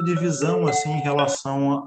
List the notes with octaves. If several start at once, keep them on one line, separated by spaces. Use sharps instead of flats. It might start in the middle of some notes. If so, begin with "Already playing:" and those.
Already playing: E6
C#5
A4
F#5
F#5
C#5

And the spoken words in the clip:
divisão assim em relação